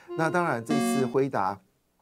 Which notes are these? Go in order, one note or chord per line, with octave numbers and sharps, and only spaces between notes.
F4
F#3 A#3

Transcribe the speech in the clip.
那当然，这次辉达